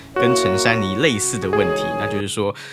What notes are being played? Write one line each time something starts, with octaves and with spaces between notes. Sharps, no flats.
A#3 E4 F#4 A#4 C#5
E3 G#3 D#4 G#4 A#4 C#5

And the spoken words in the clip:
跟陈珊妮类似的问题，那就是说，